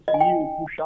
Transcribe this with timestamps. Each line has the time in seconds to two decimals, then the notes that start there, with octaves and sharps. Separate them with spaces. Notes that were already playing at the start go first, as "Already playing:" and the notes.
0.08 D#5
0.14 G#5
0.20 G5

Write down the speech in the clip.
fio, puxar